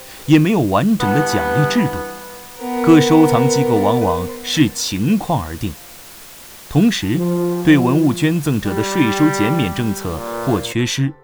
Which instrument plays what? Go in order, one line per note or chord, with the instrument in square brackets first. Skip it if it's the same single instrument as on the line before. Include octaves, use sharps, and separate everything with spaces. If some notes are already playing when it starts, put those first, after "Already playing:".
[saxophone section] G2 E3 B3
[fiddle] B3 A#4
[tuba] F3
[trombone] G3
A#2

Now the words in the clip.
也没有完整的奖励制度，各收藏机构往往视情况而定，同时对文物捐赠者的税收减免政策或缺失。